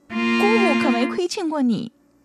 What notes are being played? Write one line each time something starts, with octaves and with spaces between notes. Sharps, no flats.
A#3 F4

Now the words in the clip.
姑姑可没亏欠过你。